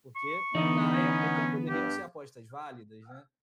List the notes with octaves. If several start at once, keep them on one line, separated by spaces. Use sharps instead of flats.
C#6
D3 E3 B3 D#4 D5
C#4
G2 G4